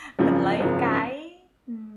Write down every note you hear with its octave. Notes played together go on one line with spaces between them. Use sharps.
G#1 F#2 C#3 F3
G#1 F#2 C#3 F3